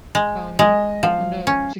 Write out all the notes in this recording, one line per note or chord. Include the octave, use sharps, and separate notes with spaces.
G#3
G#3 D#5
F3 F5
C#4